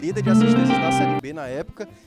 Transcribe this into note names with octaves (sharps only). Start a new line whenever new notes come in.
C2
A3 A4
A#3 D4 A#4
C4 C5
C2 G4 G5
D4